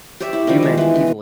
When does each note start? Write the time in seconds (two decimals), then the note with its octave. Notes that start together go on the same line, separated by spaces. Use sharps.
0.20 G4 C#5 D5 E5
0.33 E4
0.47 D#3 F3 G3
0.63 G#3
0.77 E3 B3
0.95 B4